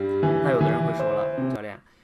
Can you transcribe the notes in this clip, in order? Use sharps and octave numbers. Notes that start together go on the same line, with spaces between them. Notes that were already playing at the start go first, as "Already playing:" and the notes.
Already playing: G2 G3
E3
E3
C5
C3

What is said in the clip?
那有的人会说了，教练，